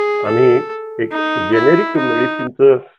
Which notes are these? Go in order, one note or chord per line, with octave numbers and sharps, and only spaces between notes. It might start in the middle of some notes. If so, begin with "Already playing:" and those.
Already playing: G#4
A4
D#4
E4
D#4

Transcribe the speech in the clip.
आम्ही एक जेनेरिक मेडिसिनचं